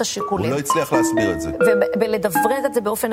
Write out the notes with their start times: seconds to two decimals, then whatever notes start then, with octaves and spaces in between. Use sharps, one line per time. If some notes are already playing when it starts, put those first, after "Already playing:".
0.20 G#4
0.70 C6
0.94 E4
1.17 E5
1.61 B4
2.35 D4